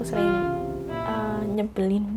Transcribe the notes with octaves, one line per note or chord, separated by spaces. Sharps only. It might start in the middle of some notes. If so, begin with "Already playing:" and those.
Already playing: C3 E3
F4
C#3
C3
A#2 E4
A#2
C3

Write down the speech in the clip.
sering uh, nyebelin